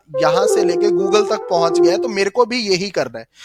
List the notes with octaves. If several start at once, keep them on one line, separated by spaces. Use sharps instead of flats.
C5
B4
A4
G4
F4
F4
G4
A4
B4
G4
F4